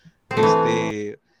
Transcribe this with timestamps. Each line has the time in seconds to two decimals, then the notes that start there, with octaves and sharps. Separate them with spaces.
0.31 C4
0.37 A3
0.43 E3